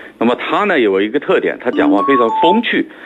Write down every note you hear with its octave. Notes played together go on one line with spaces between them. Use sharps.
D4
C#6
A5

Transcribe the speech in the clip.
那么他呢有一个特点，他讲话非常风趣，